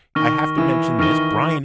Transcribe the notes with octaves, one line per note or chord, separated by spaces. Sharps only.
D#3 C#6 F6 A#6 D#7 G7
E3
D#3 C#6 F6 A#6 D#7 G7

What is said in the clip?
I have to mention this Brian